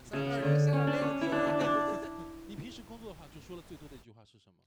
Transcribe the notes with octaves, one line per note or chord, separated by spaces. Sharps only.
C#3
D3
C#4
D4
C#4
E4
D4
D4
D4